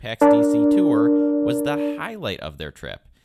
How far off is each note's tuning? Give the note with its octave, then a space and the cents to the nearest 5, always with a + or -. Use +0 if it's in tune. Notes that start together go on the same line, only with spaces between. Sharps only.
D4 +0 A#4 +0 D5 -25